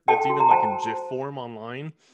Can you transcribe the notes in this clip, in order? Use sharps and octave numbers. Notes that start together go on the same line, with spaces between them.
A4 G5 A5
F#4
A#5
C5 G5 A5
F#4
C5